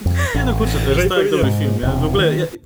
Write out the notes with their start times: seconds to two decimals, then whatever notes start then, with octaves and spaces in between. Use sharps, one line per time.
0.05 F2
0.34 A1
1.42 G#2
1.83 E1 C3
2.18 D#3